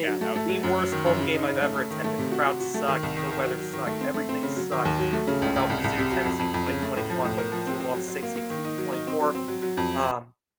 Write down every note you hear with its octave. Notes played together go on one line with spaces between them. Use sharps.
F#3
A3
A3
F#3
F#2
F#3
D#3
F#2
C#3
D#4
C#3
A3
A3
D#3
A3
C3
F#4
F#4
F#4
A3
D#3
C2
D#3
D#3
F#3
F#3
D#3
A3
C4
A3
C4
C#3
F#3
D#3
D#2
F#3
A3
C#3
C#2
C#2
C2
C2
C3
F#3
F2
F2
F2
C#3
A3
A2
F3
A2
A#4
F3
C4
C4
F#3
F#3
A#3
A#3
D#3
D#4
F#3
D#4
C4
F#3
C4
F#3
F#3
F2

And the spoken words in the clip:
yeah, that was the bad. worst home game I've ever attended. The crowd sucked, the weather sucked, everything sucked about Mizzou Tennessee 2021 when Mizzou lost 62 to 24. Um,